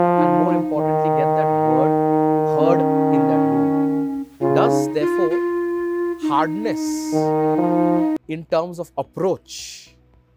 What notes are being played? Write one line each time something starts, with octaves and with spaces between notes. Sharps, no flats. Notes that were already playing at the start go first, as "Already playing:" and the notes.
Already playing: F3
D#4
D#4
D#3
C#4
C#3 F4
D#4
F4
F4
D#4
D#3
F3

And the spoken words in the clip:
and more importantly, get that word heard in that room. Does therefore hardness in terms of approach